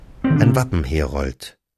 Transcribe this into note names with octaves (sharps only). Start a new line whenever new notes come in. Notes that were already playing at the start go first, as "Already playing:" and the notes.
C4
D#3
D4
C3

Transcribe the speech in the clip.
ein Wappenherold,